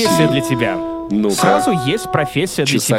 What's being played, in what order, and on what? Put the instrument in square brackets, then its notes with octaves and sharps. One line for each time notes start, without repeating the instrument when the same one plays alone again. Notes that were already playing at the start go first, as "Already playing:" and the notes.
[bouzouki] E4
F#4